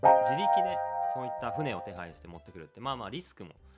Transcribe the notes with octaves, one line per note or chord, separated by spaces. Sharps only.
C5 D#5 F5 G5 A#5